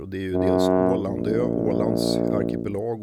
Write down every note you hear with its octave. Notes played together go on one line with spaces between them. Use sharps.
F#2
A#1